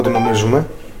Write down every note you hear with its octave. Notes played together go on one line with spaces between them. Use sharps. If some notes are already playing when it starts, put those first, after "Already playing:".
C5
G5
A4